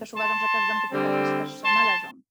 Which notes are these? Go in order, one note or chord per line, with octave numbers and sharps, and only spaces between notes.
A5 C6
D3 G3 C4
A5 C6